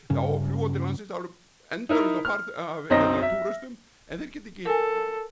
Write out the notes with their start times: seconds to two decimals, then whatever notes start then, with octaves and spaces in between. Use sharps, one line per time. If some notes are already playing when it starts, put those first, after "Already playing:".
0.10 G2 C#3 C#4
1.89 D#4 E4 A#4
2.25 F6
2.90 B1 F#2 C4 D#4 D#5 A#6
3.22 E5
4.66 A4 A#4 G#5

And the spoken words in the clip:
Þá fljúa til landsins endalust af, farð, af hérna, túrustum en þeir get ekki